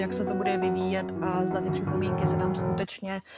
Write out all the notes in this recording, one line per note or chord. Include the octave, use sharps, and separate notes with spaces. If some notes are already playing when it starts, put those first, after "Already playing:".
Already playing: F#2
B3
F#4
F#4
F#2
F#2
F#2
E3
F#4
F#2
D2
D2
E1
D2
F#3
E1